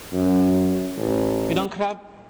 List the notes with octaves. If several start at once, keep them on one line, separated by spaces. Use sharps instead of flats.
F#2
A1